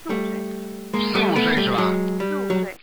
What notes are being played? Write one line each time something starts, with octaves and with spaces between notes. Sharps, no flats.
G3 A3
G#3 A#3
G3 A3
A3 B3
G3 A3
F#3 G#3
G3
F#3